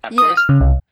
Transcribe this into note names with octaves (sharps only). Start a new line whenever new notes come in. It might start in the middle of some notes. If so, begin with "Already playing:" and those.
D#6
F6
C#3
C2